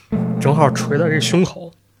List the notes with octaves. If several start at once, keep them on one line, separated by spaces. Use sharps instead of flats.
B2 F3 G#3 A3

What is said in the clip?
正好垂在这个胸口，